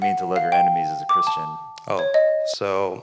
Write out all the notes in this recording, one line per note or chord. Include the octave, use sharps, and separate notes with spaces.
F#5
F5
G5
D6
A5
C#5
D#5